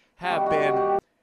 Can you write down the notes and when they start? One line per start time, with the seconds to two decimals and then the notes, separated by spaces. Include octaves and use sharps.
0.24 G4
0.30 C3 D#3 G3 A#3 F#4
0.46 F#4
0.62 F#4
0.77 G4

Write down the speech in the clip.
have been